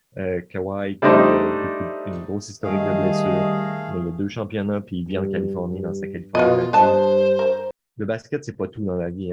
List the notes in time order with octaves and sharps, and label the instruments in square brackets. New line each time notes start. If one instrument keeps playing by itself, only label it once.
[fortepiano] G3 A3 D4 D#4 C5
[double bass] D#3 [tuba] G3 [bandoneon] A3 G#4 F5 [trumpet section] D#5
[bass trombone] G2
G2
[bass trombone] B2 [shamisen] A#3 F#4 D#5 [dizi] F4
[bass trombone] G2 [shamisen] D4 D#5 A5 [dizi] C5
[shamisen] A#4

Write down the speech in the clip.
Euh, Kawhi, qui a beaucoup, une grosse historique de blessures, mais il a deux championnats, puis il vit en Californie, dans sa Californie native. Le basket, c'est pas tout dans la vie.